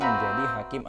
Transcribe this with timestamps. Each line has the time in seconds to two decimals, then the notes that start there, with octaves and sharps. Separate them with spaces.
0.01 C4 F#4 B4 E5 F5 A#5 B5